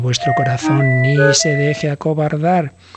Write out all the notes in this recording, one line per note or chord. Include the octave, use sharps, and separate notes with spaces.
D#5 F5
D#4 G5 G#6
E5
G#4 A4 C#5 F#6
E5